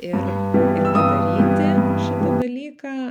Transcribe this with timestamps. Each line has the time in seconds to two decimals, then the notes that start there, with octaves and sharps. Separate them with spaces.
0.13 G2
0.54 E3 G3 B3
0.85 E6
0.95 G2 D#6
1.36 E3 G3 B3
1.78 G2
2.19 E3 G3 B3